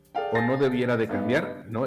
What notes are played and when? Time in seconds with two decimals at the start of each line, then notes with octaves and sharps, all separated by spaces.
0.15 G#4 A4 D5 F5 G5
0.35 G#5 A5 G6 A6 A#6 C7
1.09 G2 B3 D#4